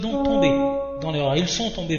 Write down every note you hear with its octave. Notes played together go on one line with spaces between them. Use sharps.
C#4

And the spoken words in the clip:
donc tomber dans l'erreur. Ils sont tombés